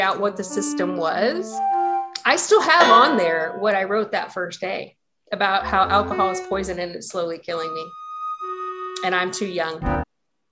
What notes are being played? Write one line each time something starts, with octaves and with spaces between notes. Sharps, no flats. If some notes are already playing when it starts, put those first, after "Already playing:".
F#3
D4
A3
G5
F4
F#3 A#3 B4 C#5 A#5
D2
F2
F#4
C2
D#6
F#4
D#2 A#2 B3 C4 D4